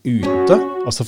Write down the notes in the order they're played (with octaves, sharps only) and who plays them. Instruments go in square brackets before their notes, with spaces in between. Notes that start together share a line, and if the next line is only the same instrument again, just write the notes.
[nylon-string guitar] C#4 C#5 [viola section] F#4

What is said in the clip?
ute. Altså